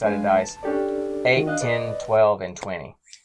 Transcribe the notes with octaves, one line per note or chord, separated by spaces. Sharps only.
G#3 D4 B4 F5 G#5
A5
C#4 D4 G4 A4 D5
D#3 F#4
D4 D#5 F5 F#6
B4 D5 D#5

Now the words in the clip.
sided dice, 8, 10, 12, and 20.